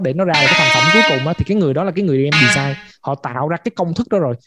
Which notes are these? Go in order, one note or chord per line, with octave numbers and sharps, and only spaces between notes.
D4
D#4
G#3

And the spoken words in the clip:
để nó ra được cái thành phẩm cuối cùng á, thì cái người đó là cái người game design. Họ tạo ra cái công thức đó rồi.